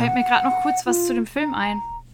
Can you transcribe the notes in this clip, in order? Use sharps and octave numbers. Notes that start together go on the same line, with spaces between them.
F#5
F4
A#5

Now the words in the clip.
fällt mir gerade noch kurz was zu dem Film ein.